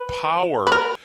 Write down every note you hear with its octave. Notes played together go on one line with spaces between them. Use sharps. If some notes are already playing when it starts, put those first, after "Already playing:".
Already playing: B4
B4
A#4